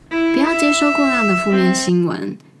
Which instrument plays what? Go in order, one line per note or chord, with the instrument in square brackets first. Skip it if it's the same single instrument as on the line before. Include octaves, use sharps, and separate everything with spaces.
[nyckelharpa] E4
E5
C4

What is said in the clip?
不要接收过量的负面新闻，